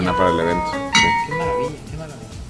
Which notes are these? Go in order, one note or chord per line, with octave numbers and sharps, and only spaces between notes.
B4
D#4
C#4
A#5
B4